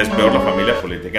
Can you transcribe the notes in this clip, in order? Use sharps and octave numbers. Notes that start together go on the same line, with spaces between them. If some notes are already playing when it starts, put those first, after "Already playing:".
Already playing: A3
G3 C#5
C#4
A4
A4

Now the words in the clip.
es peor la familia política.